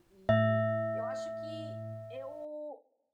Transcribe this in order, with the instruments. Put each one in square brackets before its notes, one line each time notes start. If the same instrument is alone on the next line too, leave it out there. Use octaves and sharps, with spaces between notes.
[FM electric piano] A2 [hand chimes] E5